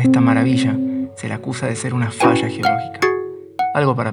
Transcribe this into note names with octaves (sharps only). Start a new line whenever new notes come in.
C4
C#4 E4 F#4 B4 G5 G#5
F5 F#5 F6
F#4 G#4 G#6 A6 C7 C#7
F#5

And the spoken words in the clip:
esta maravilla se le acusa de ser una falla geológica. Algo para